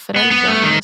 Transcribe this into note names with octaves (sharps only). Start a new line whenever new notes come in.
B3
B3
A3
D#3